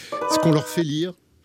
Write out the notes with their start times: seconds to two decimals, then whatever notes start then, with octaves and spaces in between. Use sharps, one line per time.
0.12 D5
0.21 B4
0.30 D#4